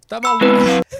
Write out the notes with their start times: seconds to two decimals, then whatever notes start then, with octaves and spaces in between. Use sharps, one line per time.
0.23 B5 E6 C#7
0.41 G#3 B3 C4 E4 B4
0.66 F#3 F5